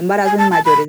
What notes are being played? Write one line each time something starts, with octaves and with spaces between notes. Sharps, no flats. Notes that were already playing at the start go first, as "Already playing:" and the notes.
G#5
A5
A5
B5